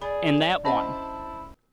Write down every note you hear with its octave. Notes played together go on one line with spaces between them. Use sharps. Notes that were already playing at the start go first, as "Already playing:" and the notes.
D4 G#4 B5
C#4 E4 C5 D#5 F#5 A5 B5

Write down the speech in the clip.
in that one.